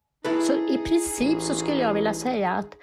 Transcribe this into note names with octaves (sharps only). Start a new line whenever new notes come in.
D#4 E4 G#4 A4 B4
A1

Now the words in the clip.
så i princip så skulle jag vilja säga att